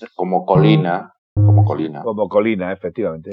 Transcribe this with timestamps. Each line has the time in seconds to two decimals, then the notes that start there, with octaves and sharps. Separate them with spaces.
0.55 D#3
1.37 G#2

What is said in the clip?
Como colina, como colina. Como Colina, efectivamente.